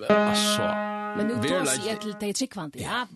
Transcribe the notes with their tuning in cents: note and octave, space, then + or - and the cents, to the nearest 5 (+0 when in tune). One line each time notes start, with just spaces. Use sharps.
G#3 +0 D#5 +20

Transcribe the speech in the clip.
alltså Men nu tar sig ett det dig ja.